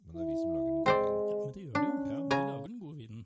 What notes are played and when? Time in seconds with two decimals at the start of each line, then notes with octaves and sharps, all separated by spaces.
0.16 E4
0.86 G#3 C4 C5 D5
1.75 C#4 D4
2.31 C#3 G#5 A#5